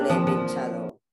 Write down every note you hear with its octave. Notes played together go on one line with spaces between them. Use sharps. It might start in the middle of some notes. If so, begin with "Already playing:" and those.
Already playing: A#3 C4 D4
F3
F3